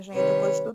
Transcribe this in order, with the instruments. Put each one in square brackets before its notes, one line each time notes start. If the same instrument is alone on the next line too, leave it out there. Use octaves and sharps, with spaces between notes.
[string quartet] C3 D#3 G3 B4 C#5